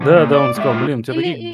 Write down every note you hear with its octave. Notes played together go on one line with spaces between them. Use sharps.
D3
A#2
D5
G#2 E5
A2 F4